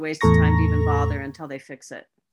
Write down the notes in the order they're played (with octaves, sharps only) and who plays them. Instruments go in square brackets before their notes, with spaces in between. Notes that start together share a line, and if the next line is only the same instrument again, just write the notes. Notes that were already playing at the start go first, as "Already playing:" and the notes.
[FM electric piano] E2 A2 A4 A#5 C#6 A#6